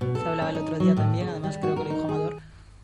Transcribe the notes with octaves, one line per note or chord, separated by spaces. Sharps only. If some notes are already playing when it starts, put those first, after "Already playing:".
B2
A4
C#4
D#4
F#3
A2
C#3
G3
F#4
A#4
D#4
G#4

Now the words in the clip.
Se hablaba el otro día también, además creo que lo dijo Amador.